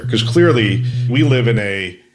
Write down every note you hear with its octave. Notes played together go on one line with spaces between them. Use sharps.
B2
A#2
A#2
A#2
B2
B2